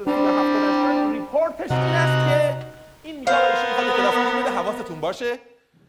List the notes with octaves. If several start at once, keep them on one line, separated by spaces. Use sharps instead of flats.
G3 C4 D4
C3 D#4 F#4 F#5
B3 A#4 C5 F5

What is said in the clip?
و 30 و 70 80 ریپورتش این است که این میگه آقا ایشون می‌خواد به کلاس گیر بده حواستون باشه.